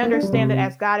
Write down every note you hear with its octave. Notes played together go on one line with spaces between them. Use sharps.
A#3
D4
G3
C3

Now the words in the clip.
understand that as God